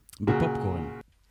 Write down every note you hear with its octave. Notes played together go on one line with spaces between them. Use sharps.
A#2 C#3 F#4